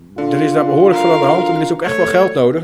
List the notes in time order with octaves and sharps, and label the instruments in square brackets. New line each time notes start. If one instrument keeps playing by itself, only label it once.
[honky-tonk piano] D3 [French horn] F4
[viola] A#4 F5
A3 C#5